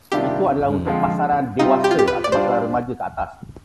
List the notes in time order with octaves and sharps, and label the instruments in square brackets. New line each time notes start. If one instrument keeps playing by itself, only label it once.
[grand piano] C3 D#3 G3 D4 F4 [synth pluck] G4
[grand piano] D3 F3 G#3 C4 F4
[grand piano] C3 G3 C4 F4 [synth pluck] D#4
[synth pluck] G4
F4
G4
B4
D5
[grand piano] G3 D4 F4 [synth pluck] C5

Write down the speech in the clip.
itu adalah hmm. untuk pasaran dewasa atau pasaran remaja ke atas.